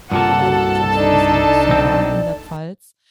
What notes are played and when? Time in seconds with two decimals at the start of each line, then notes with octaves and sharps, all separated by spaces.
0.12 C2 G2 C3 A#3 F4 A4 F#5 A5
0.40 F#4
0.96 D4 D#4 D5
1.69 B1 C4